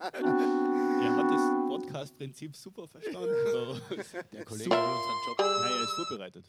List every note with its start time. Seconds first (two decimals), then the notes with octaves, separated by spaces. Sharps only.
0.19 B3 C4 D4 F#4
3.19 A#4
4.71 F4 A#4 E5 C6
5.39 G3 G#4 E6